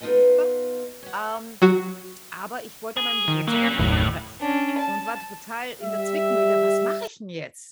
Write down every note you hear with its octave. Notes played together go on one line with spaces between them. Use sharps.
B3 D#4 F4 B4 D#5 A5
C#5 F#5
F#3 F#4
G#4
D#3
F#3 G3 A#3
F#1 D#2 A2
C#4 D4
A5
G3 G4 E5